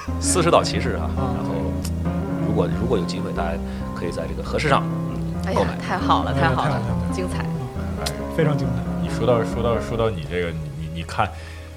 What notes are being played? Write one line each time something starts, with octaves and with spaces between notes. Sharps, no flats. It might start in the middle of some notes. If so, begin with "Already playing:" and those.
E2 C4
C#4
C#3
C4
C#3
E3
E2 F3
E2 G3
C#3 G3
C#3
E2
E2
C#3 F3
G3
C#3 F3
E3
E2
C2 F3
C3
C3
C2 G3
C2
C3
C3
C2
C2
C3 E3
C3
C2
E2 F3
C3
C3
E2 C#4
E2 C4
C3 C4
C3 G3
E2 F3
E2 C4
C3 E3
C3
E2 G3
C#2 G#3
C#3 G#3
C#3 F3
C#2 F3
C#2 F3
C#3 E3
C#3 F3
C#2 G3
C#2 G#3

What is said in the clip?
四十岛骑士哈，啊。然后如果如果有机会，大家可以在这个合适上，嗯，购买，太好了，哎太好了精彩。哎，非常精彩啊！你说到说到说到你这个，你你你看，